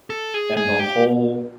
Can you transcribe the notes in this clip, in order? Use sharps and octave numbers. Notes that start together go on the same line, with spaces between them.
A4
G#4
G#4
G4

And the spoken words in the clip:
and the whole